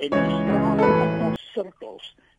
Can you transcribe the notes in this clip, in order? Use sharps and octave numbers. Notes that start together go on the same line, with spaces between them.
C#2 C#3 E3 C#5
C#2 C#3 E3
A4
A1 A2 E3 B4
A2